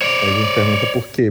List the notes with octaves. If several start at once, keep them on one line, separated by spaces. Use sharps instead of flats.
C#5 D5